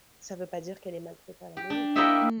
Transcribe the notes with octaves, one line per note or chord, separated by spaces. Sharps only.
G4
D4
A#3 E4 G4 C#5 D#5 E5